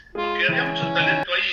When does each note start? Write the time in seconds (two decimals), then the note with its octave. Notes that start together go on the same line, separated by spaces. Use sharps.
0.15 G#3 F4 G#4
0.48 E3 C4 E4
0.60 C#4
0.82 E3 E4
0.99 D#3 D#4